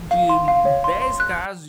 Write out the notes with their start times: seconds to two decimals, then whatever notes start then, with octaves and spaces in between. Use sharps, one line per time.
0.11 F5
0.29 C6
0.48 F5
0.65 C#5
0.84 C6
1.02 C6
1.20 F#6